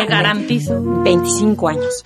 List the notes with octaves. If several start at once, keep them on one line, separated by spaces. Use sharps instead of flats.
D#3 A4
C4 D#4
D3
F#2 C3 A#3 C#5
F4
B4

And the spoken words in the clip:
Le garantizo. 25 años.